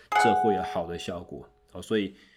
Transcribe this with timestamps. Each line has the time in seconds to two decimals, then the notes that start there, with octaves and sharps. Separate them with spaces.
0.12 G#4 F#5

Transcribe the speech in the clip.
这会有好的效果。哦，所以